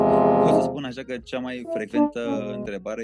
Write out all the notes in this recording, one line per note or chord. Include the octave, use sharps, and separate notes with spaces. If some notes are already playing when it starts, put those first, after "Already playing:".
Already playing: E2 C3 F3 G#3
D#4
E4
D4
B2 G#3 C#4